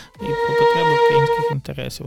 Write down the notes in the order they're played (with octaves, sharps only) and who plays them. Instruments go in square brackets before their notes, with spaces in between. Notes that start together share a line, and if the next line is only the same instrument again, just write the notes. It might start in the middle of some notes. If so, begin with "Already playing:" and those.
[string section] A#4